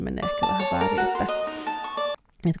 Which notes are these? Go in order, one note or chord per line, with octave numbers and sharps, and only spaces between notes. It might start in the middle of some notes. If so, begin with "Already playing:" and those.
D5
A5
C#5
A#4
F#4
C6
D#5
D#4
A5
C#6
D5